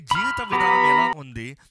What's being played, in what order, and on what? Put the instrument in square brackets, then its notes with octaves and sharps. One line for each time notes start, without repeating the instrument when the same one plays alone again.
[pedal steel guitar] B5 F6
[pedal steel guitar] B3 G4 [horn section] A#5 [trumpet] B5